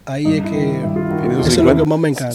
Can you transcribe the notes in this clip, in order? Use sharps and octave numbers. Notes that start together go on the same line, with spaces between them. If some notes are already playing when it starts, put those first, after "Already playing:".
G2 D#4
E4
D#3
G2 E4
F4
D#3 F#4
F4
E2 F4
E4
E3